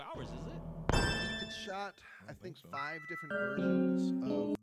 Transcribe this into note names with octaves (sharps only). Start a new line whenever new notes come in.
D#1 E2 B2
E2 G3 B3 G6 A6 E7
A3 A6
E6 B6
G#3 D5 F6 G6
F#3 C4
G#3 D4